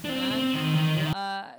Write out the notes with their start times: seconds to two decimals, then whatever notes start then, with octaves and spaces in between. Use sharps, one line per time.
0.05 D4
0.09 C4
0.31 C4
0.54 D#3
0.75 D#3
0.97 D#3